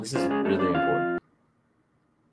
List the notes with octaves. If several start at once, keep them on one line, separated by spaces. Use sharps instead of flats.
C#3 F3 F4
G#3 G#4
F2 A3 A4
D4 D5
F2 F4 F5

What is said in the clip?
This is really important.